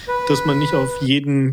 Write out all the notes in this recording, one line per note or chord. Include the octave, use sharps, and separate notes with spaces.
B4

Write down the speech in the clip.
dass man nicht auf jeden